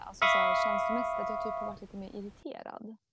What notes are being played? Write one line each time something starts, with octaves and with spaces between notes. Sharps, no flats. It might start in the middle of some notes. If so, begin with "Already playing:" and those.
E5 F5 B5 C#6 D#6